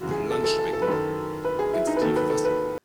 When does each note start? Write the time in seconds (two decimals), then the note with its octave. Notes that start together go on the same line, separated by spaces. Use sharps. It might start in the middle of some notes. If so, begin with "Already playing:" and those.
Already playing: F#2 C#3 E3 F#4
0.11 G#4
0.30 A4
0.44 A4
0.58 A4
0.73 A4
0.82 B4
0.87 F#2 D#3 F#3 A4
1.45 B4
1.59 G#4
1.73 E4
1.87 D#4
1.96 B4
2.01 D#2 D#3 F#3 A4
2.16 B4
2.30 A4
2.45 B4